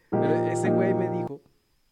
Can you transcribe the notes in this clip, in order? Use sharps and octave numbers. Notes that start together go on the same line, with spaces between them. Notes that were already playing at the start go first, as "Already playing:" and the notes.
A#2 F3 A#3 D#4 G4
A#2 F3 A#3 D#4 G4